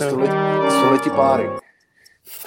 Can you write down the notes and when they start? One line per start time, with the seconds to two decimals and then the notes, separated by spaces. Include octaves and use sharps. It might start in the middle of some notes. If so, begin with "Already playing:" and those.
0.17 D#3 G3
0.60 C#4 A#4 D5
1.10 G2 A#2 D#3 C4 C#5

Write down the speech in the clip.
To je století, století páry.